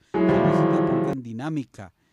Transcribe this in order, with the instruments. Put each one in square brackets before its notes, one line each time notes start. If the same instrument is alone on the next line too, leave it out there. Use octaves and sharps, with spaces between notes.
[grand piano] F#3 G#3 [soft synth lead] E4
[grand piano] F3 G3
D#3 F3